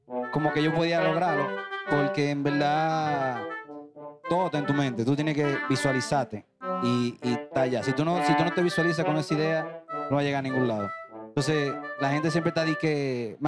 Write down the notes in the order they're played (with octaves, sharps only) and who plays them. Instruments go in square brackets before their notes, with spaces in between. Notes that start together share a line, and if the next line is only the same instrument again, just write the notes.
[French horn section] B2
[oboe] A4
[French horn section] D3 [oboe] A4
[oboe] F#4
E4
[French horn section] E3
[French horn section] F#3 [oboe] F#4
[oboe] E5
[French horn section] G3 [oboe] D5
[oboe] C5
B4
G4
G4
[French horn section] G3 [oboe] F#4
[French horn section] F#3 [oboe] E4
[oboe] E4
C4
[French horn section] E3 [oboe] D4
[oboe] A4
[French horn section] E3 [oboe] G4
[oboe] A4
[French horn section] D3
D3
[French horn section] E3 [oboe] C5
[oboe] C5
[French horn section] G3 [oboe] B4
[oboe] A4
F#4
[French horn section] G3
A3
[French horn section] G3 [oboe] E4
[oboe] D4
C4
[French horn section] G3 [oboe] D4
[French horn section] A3
[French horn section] F#3 [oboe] C4
[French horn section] D3
E3
[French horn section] C3 [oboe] D4
[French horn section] D3
[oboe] D4
D4
E4
G4
D5
[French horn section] F#3
[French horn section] G3 [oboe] E5
[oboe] D5
[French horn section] E3
[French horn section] D3 [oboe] E5
[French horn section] A2 [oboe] D5
[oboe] E5
[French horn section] A2
[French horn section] C3 [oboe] D5
[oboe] D5
[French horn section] D3 [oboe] E5
[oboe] D5
[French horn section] C3 [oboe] D5
[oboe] C5
[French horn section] A2 [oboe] D5
[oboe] E5
[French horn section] B2 [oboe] D5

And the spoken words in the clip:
como que yo podía lograrlo, porque en verdad todo está en tu mente. Tú tienes que visualizarte y, y está allá. Si tú, no, si tú no te visualizas con esa idea, no va a llegar a ningún lado. Entonces, la gente siempre está ahí que.